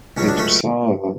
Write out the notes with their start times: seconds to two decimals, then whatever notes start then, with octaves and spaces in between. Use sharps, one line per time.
0.17 C#2 C#3 F#3 C#4
0.27 D4
0.38 A3 C#4